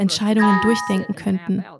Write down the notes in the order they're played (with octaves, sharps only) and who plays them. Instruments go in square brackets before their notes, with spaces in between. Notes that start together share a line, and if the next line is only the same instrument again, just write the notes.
[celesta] G#5 B5 D#6 G#6 A#6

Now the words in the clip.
Entscheidungen durchdenken könnten.